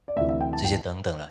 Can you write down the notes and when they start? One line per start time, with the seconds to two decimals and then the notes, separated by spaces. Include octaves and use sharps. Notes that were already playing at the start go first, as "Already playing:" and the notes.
0.08 D5
0.16 D2 C3 E3 E5
0.29 E5
0.41 G5
0.53 A5
0.64 G5